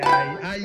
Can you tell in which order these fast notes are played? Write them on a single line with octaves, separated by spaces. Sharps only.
A5 B4 B5 G5